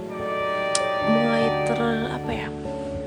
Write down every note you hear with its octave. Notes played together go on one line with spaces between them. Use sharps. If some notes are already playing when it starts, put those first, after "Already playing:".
D#4 G4 D5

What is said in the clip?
mulai ter apa ya